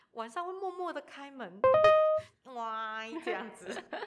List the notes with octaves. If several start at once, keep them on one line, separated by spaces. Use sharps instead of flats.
C5
D#5
D#5